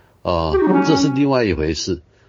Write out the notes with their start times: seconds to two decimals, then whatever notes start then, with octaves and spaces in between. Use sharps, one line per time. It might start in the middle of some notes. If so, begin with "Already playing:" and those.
0.52 G4
0.58 F#4
0.63 D#4
0.68 F#3
0.73 C#4